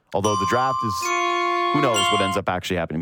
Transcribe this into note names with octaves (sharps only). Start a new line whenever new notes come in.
C6 D6
F4 C#6 C#7 D#7
F5 C6 C#6 F7 G7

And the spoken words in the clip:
Although the draft is who knows what ends up actually happening.